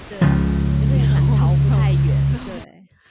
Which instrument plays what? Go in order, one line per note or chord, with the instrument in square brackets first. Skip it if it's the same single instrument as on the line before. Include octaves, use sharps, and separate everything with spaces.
[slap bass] C#2 C#3 F3